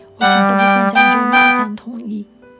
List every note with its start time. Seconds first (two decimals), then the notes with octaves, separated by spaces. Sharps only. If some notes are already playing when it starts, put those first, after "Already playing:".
0.21 G3 F#5
0.59 G5
0.95 B3 G5
1.33 G5